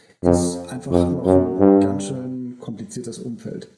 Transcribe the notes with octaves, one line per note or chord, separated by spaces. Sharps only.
F2
F2
F#2
G2